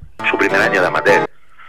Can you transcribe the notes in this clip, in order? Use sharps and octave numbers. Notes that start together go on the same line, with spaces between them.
A2
E3 G3 B3
D3
F3 A#3 D#4 G#4